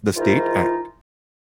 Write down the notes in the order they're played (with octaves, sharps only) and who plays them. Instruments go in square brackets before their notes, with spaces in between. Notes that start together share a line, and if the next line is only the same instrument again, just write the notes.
[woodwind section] G#2 D#3 E3 D#4 F4